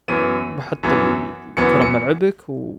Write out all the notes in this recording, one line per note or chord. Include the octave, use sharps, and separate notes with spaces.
F#2 E3 B3 D#7
F#2 E3 B3
F#2 E3 B3 C#7
C#7